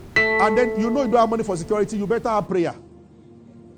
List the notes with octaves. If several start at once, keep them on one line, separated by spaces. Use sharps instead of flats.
A3 B6